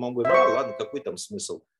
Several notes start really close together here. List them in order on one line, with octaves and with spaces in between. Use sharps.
E5 C5 C#6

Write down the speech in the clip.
Мы говорим, а ладно, какой там смысл?